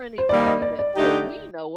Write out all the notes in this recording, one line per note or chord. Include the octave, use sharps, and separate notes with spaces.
C5
D#3 G3 A#3 D5
D#5
D5
D5
D3 A3 D#4 G4